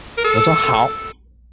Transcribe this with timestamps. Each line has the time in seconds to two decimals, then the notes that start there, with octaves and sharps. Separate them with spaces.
0.18 A#4
0.25 A4